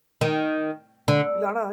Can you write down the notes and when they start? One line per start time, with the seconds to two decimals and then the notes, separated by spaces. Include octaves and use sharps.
0.21 D#3
1.08 D3